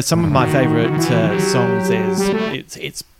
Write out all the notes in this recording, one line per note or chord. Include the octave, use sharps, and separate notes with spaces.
A2
G2
A2
D#3 F#4
E3 F#4
D#3
E3
E3
F#3 G4
G3
A3